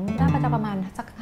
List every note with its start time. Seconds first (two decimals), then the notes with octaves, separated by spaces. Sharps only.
0.08 A3
0.18 E2
0.28 D3